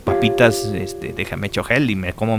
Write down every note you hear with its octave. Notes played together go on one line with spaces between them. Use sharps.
F4 G4 C#5 F5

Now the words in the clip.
papitas, este, déjame echo gel y me como